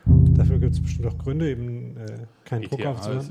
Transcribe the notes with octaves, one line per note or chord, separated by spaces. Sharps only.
A1 E2 C3